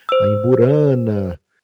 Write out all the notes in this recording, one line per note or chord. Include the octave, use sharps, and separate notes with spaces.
C5 E6